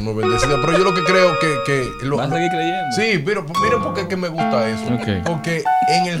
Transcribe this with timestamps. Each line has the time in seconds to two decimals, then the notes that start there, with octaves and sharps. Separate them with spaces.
0.23 F#4 A#4 D#6
1.06 C#5
2.31 F#5
3.54 D2 G2 F3 C#6 D6
4.38 A3 F5 G5
5.65 F#5 A5 F#6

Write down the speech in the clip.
no es bendecida. Pero yo lo que creo que... que lo- Vas a seguir creyendo. Sí, pero miren por qué es que me gusta eso. Porque en el